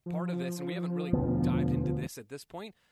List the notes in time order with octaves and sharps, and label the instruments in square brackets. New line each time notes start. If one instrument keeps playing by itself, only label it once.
[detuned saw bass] F3
[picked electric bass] E1 D2 B3